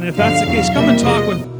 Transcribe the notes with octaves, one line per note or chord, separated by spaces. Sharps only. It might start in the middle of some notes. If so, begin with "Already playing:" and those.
G2 D3 F3 F5
E2 C#3 F#3
C3 E3 G3 A#3 E5
E2 C3 F3 G#3 D#5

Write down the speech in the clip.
And if that's the case, come and talk with